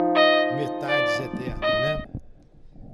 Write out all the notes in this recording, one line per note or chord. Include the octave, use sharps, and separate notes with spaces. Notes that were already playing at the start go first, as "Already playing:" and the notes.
Already playing: F3 D#4
D#5
D5
D#5